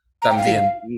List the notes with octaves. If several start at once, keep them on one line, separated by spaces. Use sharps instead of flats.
A#5
G5
F5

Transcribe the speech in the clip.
también.